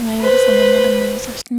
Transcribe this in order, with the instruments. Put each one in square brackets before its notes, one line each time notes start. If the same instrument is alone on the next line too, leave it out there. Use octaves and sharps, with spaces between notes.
[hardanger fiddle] B4 C5